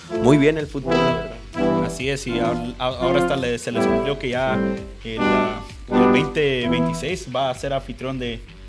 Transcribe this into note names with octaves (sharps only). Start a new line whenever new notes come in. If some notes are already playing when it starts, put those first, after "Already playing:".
F3 A3 E4
C3 E3 B3 E4
G2 E3 B3 E4
E3 B3 D4 F4
F3 C4 F4
A2 G3 B3 E4
A2 G3 C4
B2 G3 D4
B2 G3 B3 D4 F4
E3 B3 E4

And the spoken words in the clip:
muy bien el fútbol, la verdad. Así es, y ahora hasta se les cumplió que ya el, el 2026 va a ser anfitrión de,